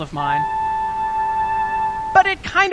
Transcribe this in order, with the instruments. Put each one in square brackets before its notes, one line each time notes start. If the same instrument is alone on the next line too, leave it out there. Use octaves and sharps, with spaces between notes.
[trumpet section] G3 A5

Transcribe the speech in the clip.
of mine. But it kind